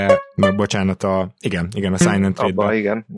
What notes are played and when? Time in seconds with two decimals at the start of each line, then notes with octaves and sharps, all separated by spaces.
0.09 C#5
0.43 D5
2.01 F3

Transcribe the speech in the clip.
Trade-be bocsánat, a, igen, igen, a Sign and Trade-ben. igen.